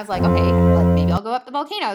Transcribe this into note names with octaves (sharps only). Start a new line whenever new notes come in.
F2